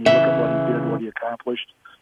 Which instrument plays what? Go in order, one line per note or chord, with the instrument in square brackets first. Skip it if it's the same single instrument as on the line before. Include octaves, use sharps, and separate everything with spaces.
[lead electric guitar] C#3 E3 [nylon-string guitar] E5